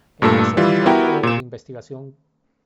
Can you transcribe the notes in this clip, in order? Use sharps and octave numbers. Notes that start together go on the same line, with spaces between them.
G2 A#2 A3 A4 E6
E3 G3 F4
B3 E4 F#4 G4 A#4 G5
A#2 E7